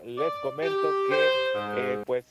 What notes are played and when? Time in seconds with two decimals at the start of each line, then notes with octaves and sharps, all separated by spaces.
0.17 D5
0.63 G4
1.11 C5
1.54 G#2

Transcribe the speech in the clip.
les comento que pues